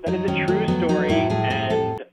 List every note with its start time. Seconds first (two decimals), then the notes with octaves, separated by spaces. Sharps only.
0.06 F#3 D#4
0.28 D#3 C#4
0.48 F#3 A3
0.68 F#3 B3
0.89 F#3 D#4
1.09 A2 E4
1.30 A2 G#4
1.50 A2 G#4
1.70 A2 A4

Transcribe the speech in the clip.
that is a true story, and